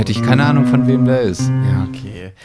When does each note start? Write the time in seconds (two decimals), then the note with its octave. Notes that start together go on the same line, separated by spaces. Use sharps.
0.16 A#2
0.40 B2
1.39 C3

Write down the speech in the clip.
hätte ich keine Ahnung, von wem der ist. Ja, okay.